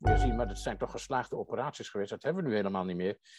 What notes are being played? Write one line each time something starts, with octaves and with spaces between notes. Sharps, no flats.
G1 F#5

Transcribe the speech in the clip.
weer zien. Maar dat zijn toch geslaagde operaties geweest. Dat hebben we nu helemaal niet meer.